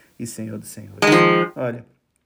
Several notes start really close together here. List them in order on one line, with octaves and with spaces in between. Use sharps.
G#3 D#3 F3